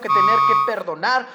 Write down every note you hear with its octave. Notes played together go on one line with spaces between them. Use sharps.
C#6 D#6